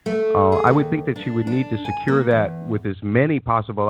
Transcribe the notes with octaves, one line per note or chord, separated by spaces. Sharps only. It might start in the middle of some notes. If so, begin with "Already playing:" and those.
A3
G#4
D#2
D4
D4
G#5
A#3
E2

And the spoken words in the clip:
Uh, I would think that she would need to secure that with as many possible